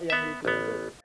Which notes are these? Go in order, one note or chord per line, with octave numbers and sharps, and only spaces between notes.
B3 E5
A1 B3